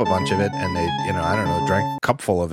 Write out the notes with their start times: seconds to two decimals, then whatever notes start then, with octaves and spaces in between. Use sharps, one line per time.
0.05 G#3 A5
0.18 C#3 B5
0.30 A5
0.36 C#3 F#5
0.53 C#4 A5
0.64 G#3 B5
0.75 A5
0.83 C#3 G#5
0.98 C#3 A5
1.11 A5
1.14 C#4
1.22 A5
1.30 G#3 B5
1.46 C#3 A5
1.60 C#3
1.76 C#4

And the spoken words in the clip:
a bunch of it, and they, you know, I don't know, drank a cupful of